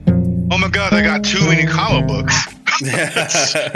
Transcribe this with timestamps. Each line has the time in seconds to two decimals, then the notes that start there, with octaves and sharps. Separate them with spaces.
0.07 F2 A#2 F3 F#3
0.92 G#3
1.41 D#3 E3
1.89 G1 C3 D#3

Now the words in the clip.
oh my god, I got too many comic books.